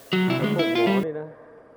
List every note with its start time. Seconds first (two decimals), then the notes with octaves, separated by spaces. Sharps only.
0.13 F#3
0.27 C2 E4
0.40 D2 G#3
0.59 E4
0.75 F4
0.87 G3